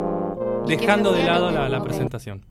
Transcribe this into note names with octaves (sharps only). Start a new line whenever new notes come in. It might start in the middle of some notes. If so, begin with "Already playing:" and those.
Already playing: G2 F3 G#3
A#2 G#3 C5
A#4
D#2 D#3 G3 G#4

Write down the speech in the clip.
dejando de lado la, presentación.